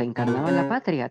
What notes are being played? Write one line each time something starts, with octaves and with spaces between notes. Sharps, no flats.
B2
A#2
G#2
C#3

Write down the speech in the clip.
encarnaban la patria.